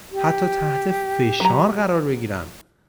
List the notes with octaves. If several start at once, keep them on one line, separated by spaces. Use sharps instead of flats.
G4
F#3 A#5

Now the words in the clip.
حتی تحت فشار قرار بگیرن.